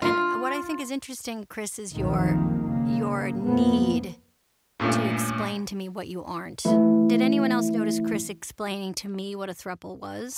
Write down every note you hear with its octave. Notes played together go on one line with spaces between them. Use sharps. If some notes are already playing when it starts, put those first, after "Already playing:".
F4
F#1 C2 F2 C3 D#3 A#3
C#3 A#3
F2 B2 F3 A#3 B3
G2 A#2 A3 C#4
E3 A3 E4